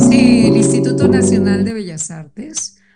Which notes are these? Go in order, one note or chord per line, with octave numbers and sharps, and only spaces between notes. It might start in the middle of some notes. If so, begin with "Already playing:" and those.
Already playing: B1 B2 A3 C#4
C#3 F#3 C#4 E4 G4
G1 G2 F#3